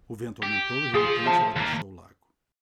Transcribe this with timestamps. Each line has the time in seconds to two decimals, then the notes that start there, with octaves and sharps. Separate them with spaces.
0.43 G4
0.94 F3 G#4 C6
1.25 C5 E5 A5
1.56 D#2 A#3